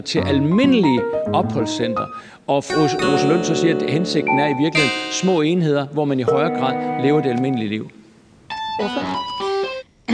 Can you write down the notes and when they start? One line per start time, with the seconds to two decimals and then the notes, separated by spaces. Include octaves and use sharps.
0.17 F#2
0.29 D#4
0.51 C6
0.64 F#3
0.83 A#5
0.97 A#4
1.13 D#5
1.26 G#2
1.43 A2
1.59 D#4
1.81 C5
1.96 D#6
2.70 F#4 G5
2.99 D2 F#3 F#4 D#6
4.27 G5 A5 D7
4.75 D#4 C5 F#5 C7 D7
6.28 D#3 B3 A#4 F#5
8.52 A5
8.80 B4 F#5
9.00 F#2
9.15 B5
9.40 G4
9.64 C5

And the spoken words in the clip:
til almindelige opholdscenter. Og Rosa Lund så siger, at hensigten er i virkeligheden små enheder, hvor man i højere grad lever det almindelige liv. Hvorfor?